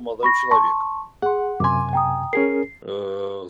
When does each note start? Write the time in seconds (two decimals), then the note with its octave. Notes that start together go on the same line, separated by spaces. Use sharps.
0.23 B5 C#6 A#6
0.51 A5 C6 C#6
1.22 G#4 F#5 C6
1.60 F#2 C3 G#5 C6 D6
1.93 G5 A#5 D#6
2.33 C#4 G#4 A#4 C7